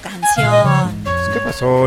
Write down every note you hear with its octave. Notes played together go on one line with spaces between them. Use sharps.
G#5
C#3 F5
A#2 D#3
D#5
C#3 F3 C#5
G#2
F2 C#5
G#2